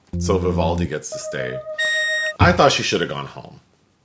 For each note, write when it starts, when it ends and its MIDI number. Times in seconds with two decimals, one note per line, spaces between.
0.13 0.86 41
0.13 0.86 53
1.12 2.36 75
1.79 2.30 94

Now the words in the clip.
so Vivaldi gets to stay. I thought she should have gone home.